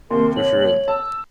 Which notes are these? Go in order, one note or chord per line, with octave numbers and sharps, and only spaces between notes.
D#2 C3 A#4 C6
C#5 F#7
A5 E6